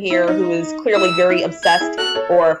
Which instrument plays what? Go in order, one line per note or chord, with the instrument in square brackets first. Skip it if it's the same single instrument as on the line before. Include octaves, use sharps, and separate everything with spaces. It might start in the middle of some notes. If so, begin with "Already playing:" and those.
[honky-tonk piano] E4
D#4
[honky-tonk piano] E4 [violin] E6
[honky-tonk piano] E4
[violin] G#6
[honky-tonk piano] E4 G#4
[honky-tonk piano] F#4 A4 [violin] F#6
[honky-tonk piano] A4 C#5
C#5
B4